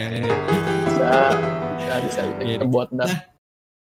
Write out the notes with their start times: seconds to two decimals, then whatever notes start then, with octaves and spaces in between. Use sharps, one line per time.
0.23 A#4
0.29 G1 G#4
0.48 E3 G#4
0.67 E3 G4
0.86 G1 E4
1.05 G1
1.14 G#4
1.23 E3 G4
1.32 G#4
1.42 G1 E5
1.62 B3
1.81 B3
1.99 B3
2.18 G2
2.37 G3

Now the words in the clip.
yang ini. bisa bisa bisa, bisa Iya, kita buat dah